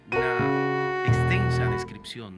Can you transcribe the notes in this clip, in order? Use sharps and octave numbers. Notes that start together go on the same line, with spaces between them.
F#4 A#4 D#7
C#3
E1
B5